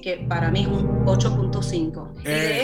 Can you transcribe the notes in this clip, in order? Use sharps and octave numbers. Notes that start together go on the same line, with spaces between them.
C#2 B2 D#3 G3 G#3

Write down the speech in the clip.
que para mí es un 8.5. Y Eh. de